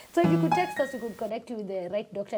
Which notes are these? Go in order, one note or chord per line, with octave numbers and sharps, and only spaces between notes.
E3
G#5
A#6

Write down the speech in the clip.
So if you could text us, we could connect you with the right doctor.